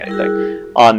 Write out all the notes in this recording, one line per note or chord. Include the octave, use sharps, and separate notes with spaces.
G3 E4 F#4 G#4 A#4